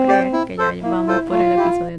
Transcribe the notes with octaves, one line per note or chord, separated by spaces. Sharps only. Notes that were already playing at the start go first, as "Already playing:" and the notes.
Already playing: C4
G4 D5 G5
E4
A4 C5
A#3 E4
F4 A4 C5
A3 F4
E4 G4